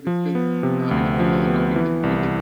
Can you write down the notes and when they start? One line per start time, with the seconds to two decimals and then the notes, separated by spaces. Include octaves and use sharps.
0.07 F3
0.35 B3
0.63 C3
0.91 D2
1.19 F3
1.47 B3
1.76 E3
2.03 C2